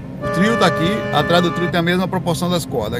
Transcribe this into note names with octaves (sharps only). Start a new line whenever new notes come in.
G#3 D5